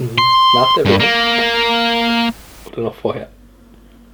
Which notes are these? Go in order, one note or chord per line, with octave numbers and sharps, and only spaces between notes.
C6
G2
A#3